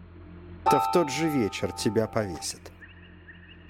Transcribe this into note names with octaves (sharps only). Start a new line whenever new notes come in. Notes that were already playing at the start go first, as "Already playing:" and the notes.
G5 A5 D#6 E6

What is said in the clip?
то в тот же вечер тебя повесят.